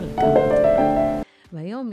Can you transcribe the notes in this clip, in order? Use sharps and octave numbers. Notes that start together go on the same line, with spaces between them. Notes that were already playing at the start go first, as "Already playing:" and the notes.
Already playing: D3 A3 D4
F#5
D3 A3 D4 E5
C5
D5
E5
D3 A3 D4 G5
E5